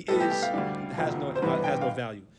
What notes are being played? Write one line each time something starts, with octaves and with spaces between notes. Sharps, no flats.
A2 G3 B3 A4
G4
G4
F5
D2 D3 G3 D4
E1 D2 C3 F3
C5
A1 G2 E3 B3 D4 B4
G5
F5